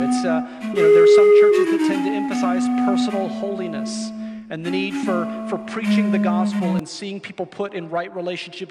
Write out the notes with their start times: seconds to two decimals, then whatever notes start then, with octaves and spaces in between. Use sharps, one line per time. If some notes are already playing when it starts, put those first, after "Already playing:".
Already playing: B3
0.62 A3
0.75 G#4
1.53 F#4
1.66 E4
1.79 D#4
1.92 C#4
2.30 B3
3.09 A3
4.65 C#4
4.91 C#4
5.05 A3
5.83 G#3
6.51 G#3
6.61 F#3